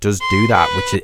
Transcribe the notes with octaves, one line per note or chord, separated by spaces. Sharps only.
C6
B4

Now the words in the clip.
does do that, which it,